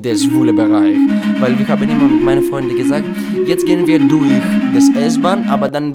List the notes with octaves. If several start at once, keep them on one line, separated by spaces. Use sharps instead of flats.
D#4
C#4
D#4
C#4
G#3
G#3
G#3
A#3
G#3
G#3
G#3
A#3
C#4
D#4
F4
F4
F4
C#4
G#3
F#3
G#3
G#3
F#4
F#4
F4
D#4
F4
D#4
C#4
D#4
C#4
G#3
F#3
G#3
C4
C#4
A#3
C4
G#3
A#3
G#3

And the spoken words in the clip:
der schwule Bereich. Weil wir haben immer mit meinen Freunden gesagt, jetzt gehen wir durch das S-Bahn, aber dann